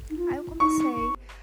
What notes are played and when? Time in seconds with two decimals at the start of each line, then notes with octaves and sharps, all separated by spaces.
0.10 D#4
0.17 F4
0.60 D#4 C#6